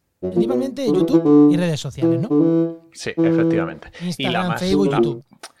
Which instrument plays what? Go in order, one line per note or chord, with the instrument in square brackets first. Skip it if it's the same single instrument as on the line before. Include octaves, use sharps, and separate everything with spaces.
[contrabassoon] F#2
A#2
B2
D3
F#3
E3
E3
D3
E3
D3
E3
E3
D3
C#3
A#2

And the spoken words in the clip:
principalmente YouTube y redes sociales, ¿no? Sí, efectivamente. Instagram, Facebook, la- YouTube.